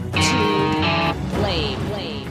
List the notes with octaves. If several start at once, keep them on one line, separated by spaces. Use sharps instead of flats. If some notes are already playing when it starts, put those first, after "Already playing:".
D#3
D3 E3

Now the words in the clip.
to blame.